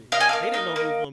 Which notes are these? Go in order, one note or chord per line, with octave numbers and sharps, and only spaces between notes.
D#4 F5
G#5
A#3 F5
D#4
A#3